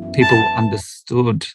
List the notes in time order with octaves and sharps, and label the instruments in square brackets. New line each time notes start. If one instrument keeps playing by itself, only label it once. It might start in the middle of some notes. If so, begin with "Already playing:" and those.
Already playing: [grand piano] F#2 E3 B3 E4
[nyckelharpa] A5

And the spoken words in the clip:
people understood